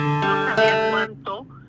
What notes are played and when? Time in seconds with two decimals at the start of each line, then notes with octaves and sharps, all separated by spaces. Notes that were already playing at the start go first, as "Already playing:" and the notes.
Already playing: D3
0.22 G3
0.57 A3